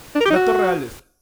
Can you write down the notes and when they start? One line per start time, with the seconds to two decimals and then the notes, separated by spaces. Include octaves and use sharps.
0.15 D4
0.20 A#4
0.25 G4
0.30 D#4
0.35 F#4